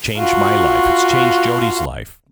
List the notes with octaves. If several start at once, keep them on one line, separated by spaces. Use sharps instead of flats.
F4 F#4